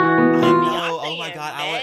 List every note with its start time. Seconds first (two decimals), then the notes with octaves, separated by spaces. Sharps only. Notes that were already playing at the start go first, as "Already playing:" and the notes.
Already playing: E3 F#4
0.18 B3
0.42 B3 F4